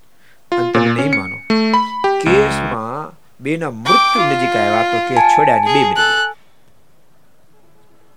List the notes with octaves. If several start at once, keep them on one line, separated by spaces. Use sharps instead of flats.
F4
A#2
C#4
C#7
A3
B5
G4
C#2
G5 D6
F4
G#5 A5
G#4
A4 F#6